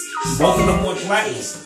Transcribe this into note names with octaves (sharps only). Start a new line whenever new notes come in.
A#5 D#6 F#6
A1
C5 D#5 E5 B5 C#6
A1 D2 A#2 G3 F#4 C7
G4